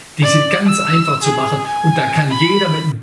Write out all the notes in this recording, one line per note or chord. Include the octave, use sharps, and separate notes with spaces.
D5
E6
G#4
G#5
B5